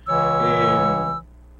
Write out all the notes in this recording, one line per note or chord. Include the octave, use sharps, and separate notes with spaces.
C#2 C#3 E3 C#5 E6